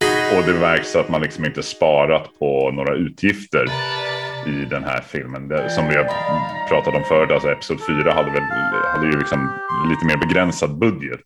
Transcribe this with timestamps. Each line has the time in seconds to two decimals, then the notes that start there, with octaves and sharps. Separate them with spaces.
0.01 D#4 F#4 G#4 D#5 B5
3.67 C3 A#4 B4 D5 A5 A6
5.57 E3 F4 G#4 D5 G5
6.08 A#4 D#5 F5 A#5 B5
6.49 G3 D#4
6.82 C5
7.81 A4
8.28 A5
8.50 F5
8.72 C5
9.04 G4
9.69 C6
9.86 A#5